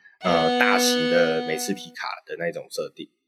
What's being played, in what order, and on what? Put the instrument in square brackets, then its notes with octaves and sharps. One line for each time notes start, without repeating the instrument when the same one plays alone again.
[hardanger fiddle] B3 F#5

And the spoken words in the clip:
呃大型的美式皮卡的那种设定。